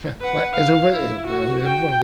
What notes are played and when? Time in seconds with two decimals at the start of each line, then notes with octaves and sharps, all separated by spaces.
0.20 B4 F#5
0.53 F5
0.92 E4
1.27 F#4
1.66 G5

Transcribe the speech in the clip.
sea, pues eso fue, eh, pues eso fue lo que